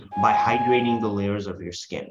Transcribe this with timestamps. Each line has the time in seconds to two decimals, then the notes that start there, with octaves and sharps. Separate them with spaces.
0.15 G#5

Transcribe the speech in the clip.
by hydrating the layers of your skin.